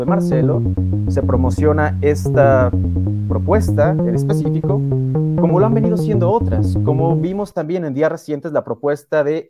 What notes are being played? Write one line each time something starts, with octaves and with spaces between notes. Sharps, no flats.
F3
D#3
C3
A#2
F#2
F#2
G#2
F#2
F#2
F2
F#2
F#2
C#3
C3
A#2
G#2
F#2
F#2
F2
F#2
G#2
F#2
F2
G#2
D#3
F3
C#3
D#3
D#3
D#3
C#3
C3
D#3
F3
D#3
C3
C#3
F3
D#3
A#2
F#2
F2
G#2
F#2
G#2
C3
C#3
D#3